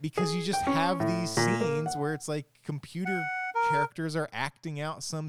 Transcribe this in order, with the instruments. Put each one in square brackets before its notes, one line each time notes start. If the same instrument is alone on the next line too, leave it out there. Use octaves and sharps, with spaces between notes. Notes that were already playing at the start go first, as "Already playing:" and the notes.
[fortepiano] G#4
G5
C#4
A2
A#2
A#3
F#5
[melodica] F#5
A#4